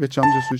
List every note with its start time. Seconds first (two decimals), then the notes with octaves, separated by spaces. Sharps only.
0.23 A5